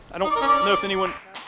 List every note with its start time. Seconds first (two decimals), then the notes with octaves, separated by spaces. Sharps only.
0.25 D#4
0.30 D5
0.36 A#4
0.42 C#4
0.47 D5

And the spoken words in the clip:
I don't know if anyone,